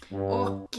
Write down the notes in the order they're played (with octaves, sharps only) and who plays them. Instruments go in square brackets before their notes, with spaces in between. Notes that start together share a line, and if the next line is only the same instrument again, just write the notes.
[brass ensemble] G2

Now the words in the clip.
Och